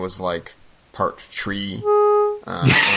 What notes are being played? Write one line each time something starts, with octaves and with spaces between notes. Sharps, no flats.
G#4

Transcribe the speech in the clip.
was like part tree, um,